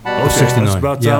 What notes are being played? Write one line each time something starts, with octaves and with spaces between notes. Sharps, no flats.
B2 G3 F#5 A5 B5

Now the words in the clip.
Okay, 69. that's about time Yeah.